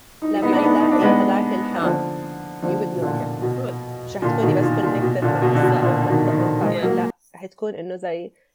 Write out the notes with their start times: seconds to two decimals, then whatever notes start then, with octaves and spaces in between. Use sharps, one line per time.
0.22 D#4
0.42 B3 D#4
0.55 D4
0.62 B3 D#4
0.81 D#4
0.91 D4
1.02 G#3 B3
1.82 D3 F3
2.62 D3 F3
2.92 B2
3.02 A#2 D3
3.42 B2
4.22 A#2 D3
4.42 B2 D#3
4.62 A#2
4.83 A#2
5.02 B2
5.22 A#2 D3
5.42 B2
5.55 D3
5.62 B2
5.82 A#2 D3
6.02 D3
6.09 B2 D#3
6.27 D#3
6.36 D3 F3
6.62 F3 G#3
6.82 F#3 A#3